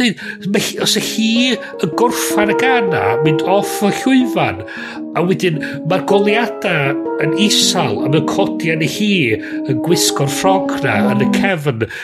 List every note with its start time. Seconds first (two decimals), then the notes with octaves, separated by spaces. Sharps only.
0.22 G#3
0.40 G#3
0.59 G#3
0.79 G#3
0.98 C#4
1.16 G4
1.36 C#5
1.55 C#5
1.73 A#4
1.92 E4
2.12 A#4
2.31 E4
2.50 A#4
2.68 A#4
2.88 G4
3.06 A#4
3.25 E4
3.44 G4
3.63 G4
3.82 G4
4.01 C#5
4.21 E4
4.40 C#5
4.58 C#5
4.77 A#3
4.96 D#4
5.14 A#3
5.33 A#3
5.53 C#4
5.72 C#4
5.91 C#4
6.09 G#4
6.29 E5
6.47 E5
6.67 C#5
6.86 E4
7.05 A#4
7.23 E4
7.42 B3
7.62 G3
7.80 G3
7.99 D#4
8.19 A#3
8.37 D#4
8.57 A#3
8.76 C#5
8.95 G#4
9.14 C#4
9.33 D#4
9.52 D#4
9.70 D#4
9.90 G#4
10.08 G4
10.28 C#4
10.46 C#4
10.66 C#4
10.84 G4
11.04 B4
11.22 B3